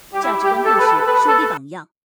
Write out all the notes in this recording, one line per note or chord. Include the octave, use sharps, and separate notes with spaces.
G4
E4
G4
A4
B4
A4
B4
A4